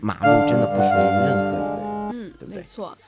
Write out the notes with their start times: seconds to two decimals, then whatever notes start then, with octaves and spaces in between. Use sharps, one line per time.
0.24 D3 F5
0.47 G2
0.68 G2
0.79 F#5
0.90 G2 F5
1.12 G2
1.35 D3
1.56 G#3
1.79 G#3